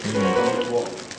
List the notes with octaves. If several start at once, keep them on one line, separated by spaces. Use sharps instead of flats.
C#4 F#4 A#4 B4
C5
B4
C5
B4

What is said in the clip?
kamu kok